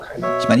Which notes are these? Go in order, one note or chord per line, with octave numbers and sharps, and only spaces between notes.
B2 C#5 E5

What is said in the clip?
keiner. Ich meine,